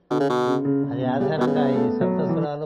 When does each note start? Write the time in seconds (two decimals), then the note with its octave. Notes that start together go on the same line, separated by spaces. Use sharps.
0.10 B2 D3
0.20 C#3
0.29 B2
0.47 C#3
0.65 C#3
0.83 C#3
1.02 B2
1.20 C#3 G3
1.38 B3
1.41 B2
1.47 C#3
1.55 B3
1.74 A3
2.01 F#3
2.29 E3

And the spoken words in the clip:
అది ఆధారంగా ఈ సప్తస్వరాలు